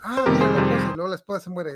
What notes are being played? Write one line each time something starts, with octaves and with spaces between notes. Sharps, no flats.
C5
F2 C3 D#3 G3 G4 A#4
G#4 C5
F2 C3 D#3 G3